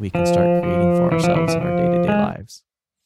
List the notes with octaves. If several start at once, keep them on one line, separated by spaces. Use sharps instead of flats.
F3
F3
E3
F3
E3
E3
F3
G#3